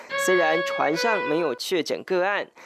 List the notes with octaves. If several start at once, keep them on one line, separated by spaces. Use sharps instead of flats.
C#5
B4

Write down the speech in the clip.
虽然船上。没有确诊个案，